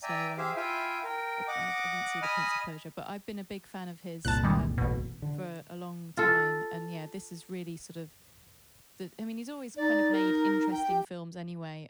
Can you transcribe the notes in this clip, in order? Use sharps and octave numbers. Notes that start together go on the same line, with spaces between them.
D5 E5 G5 G#5 A#5
G4 G#4 C5 E5 F5
E4 F4 E5 F5 G5 G#5
A#4 G5
D#5 F#5 D6
D#5 G#5 B5 D#6 F6
F1 C2 A#2 A5 F#6
D#3 G3 G#3
A1 B2
D3
F4 A4
D#4 D5
A#4
G5
G4